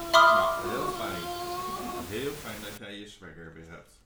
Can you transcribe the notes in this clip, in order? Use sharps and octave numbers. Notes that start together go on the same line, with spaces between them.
E5 B5 C6 D6 D#6 F6